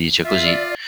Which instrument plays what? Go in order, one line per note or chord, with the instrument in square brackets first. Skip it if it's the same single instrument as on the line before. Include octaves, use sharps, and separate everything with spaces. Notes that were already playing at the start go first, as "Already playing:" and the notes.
[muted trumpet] F4 [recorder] E5
[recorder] D5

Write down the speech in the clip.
dice così,